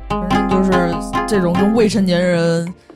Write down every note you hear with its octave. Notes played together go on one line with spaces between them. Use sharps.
G#3
C4 F4 G#4
G#3
C4 F4 G#4
G#3
C4 F4 G#4
G#3
C4 F4 G#4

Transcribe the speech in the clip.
反正就是这种跟未成年人